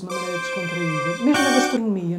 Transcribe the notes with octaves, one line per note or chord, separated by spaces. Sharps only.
C5 D6
D4 F#4 G5 C#6 D6 G6